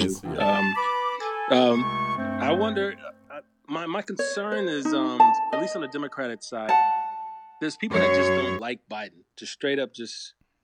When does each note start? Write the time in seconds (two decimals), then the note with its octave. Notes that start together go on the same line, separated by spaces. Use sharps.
0.23 C3 E3 B3 C4 D4 F4
0.40 A5
0.76 B4 B5 D6
1.21 A4 G#5
1.71 C#2 C3 A3 C#6
2.17 G2 A3 C4
4.19 C#5
4.52 C5
4.85 D#4
5.20 A5
5.53 D#5
6.69 F#5 A5
7.91 F#2 C#5